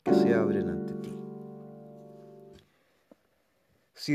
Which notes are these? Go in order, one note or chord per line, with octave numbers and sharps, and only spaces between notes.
D3 G3 A3 C#4 F4 F#4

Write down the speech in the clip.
que se abren ante ti. Si